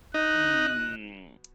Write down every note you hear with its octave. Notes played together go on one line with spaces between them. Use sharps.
D#4 F#6